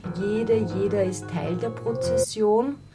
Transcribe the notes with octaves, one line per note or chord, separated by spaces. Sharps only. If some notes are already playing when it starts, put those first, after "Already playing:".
D#1
F#6
A#5
G#2
A1
G#2
G#4
F#4
A#2
C#5
C3
F2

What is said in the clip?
Jede, jeder ist Teil der Prozession.